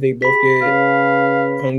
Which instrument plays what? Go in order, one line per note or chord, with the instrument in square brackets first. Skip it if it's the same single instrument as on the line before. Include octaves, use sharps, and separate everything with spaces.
[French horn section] G4 G#4 [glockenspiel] B5 B6
[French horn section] C#3 B4 [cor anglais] F5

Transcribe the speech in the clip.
they both get home